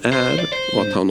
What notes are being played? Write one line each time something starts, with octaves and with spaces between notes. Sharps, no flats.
C5
D5
C5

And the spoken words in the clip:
är och att mm. han